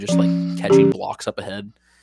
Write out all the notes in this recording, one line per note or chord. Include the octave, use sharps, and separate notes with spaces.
F3 C#4
D3 F3 C#4 G4